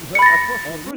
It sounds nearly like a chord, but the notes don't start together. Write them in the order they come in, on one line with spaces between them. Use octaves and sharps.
C#7 B5 A6 A#6